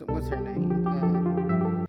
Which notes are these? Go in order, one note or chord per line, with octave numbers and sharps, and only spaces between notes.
C2 B2 G3 A4
G4
F2 D3 F3
G4
G4
F2 D3 F3 A4
G4
F4
G4
G2 F3 E5
G4
A4